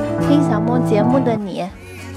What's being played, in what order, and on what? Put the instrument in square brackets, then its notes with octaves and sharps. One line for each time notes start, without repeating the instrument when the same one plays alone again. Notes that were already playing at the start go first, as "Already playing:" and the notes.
Already playing: [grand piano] A2 D4
E4
E3
E4
A2
E3
B2